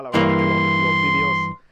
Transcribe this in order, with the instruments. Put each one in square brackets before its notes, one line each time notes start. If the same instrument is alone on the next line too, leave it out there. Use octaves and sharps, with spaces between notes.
[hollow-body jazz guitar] G2 E3 A#3 [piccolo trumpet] C6